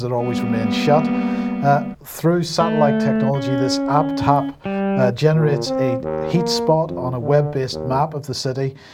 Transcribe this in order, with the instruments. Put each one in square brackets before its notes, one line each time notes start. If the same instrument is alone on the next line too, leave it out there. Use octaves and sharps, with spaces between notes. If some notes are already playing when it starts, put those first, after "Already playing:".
[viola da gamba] G3 A#3 B3
[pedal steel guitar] A3
C#4
G3
[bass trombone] A#2
C4
D#2
A#3
F2
D3
D#2